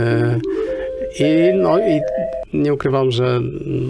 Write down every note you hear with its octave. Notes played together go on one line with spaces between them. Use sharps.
D#4
E4
G4
A4
C5
D#5
D#5
E5
E5
D#5
C5
E5